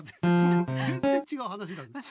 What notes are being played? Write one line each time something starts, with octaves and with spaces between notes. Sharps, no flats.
F3
C3
C#4